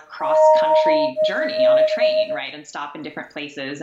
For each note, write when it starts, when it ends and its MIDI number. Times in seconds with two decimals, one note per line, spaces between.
0.20 1.05 75
0.20 1.05 82
1.16 2.34 75